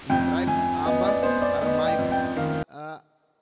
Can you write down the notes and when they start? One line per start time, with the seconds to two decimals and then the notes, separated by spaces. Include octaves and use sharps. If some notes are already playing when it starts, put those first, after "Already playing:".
0.10 F2 G5
0.47 F2 G#5
0.85 B3 D#5
1.05 D5
1.23 B3 C5
1.42 D5
1.61 B3 D#5
1.86 G5
1.99 F2
2.12 G5
2.36 D#3 F5